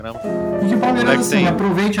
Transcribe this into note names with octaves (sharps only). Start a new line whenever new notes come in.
E5
C3 F3 G#3 D#5
D5
C3 F3 G#3
C#3 E3 A3